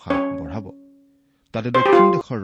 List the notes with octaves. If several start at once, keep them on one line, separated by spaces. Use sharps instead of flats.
C#4 C#5
C5
G4
F4